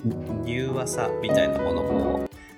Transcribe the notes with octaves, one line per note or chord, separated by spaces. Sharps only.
E2 D#3 F#3
E4
E2 D#3 F#3 G#4
B4
A4
C#2 C#3 F#3 D#5
B4
C#2 C#3 F#3 F#4
F#4